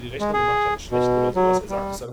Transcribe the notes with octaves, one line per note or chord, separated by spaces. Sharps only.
G#3
G#4
B2
F#3
G3